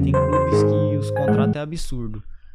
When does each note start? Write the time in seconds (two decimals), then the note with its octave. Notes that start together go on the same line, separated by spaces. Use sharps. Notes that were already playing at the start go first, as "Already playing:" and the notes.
Already playing: E2 C#3 F#3
0.14 C5
0.33 C5
0.52 G#2 D#3 G#3
1.16 G#5
1.27 A2 E3 G#3 F#5